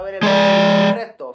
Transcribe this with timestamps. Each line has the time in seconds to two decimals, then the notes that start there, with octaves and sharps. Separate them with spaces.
0.23 G#3 D5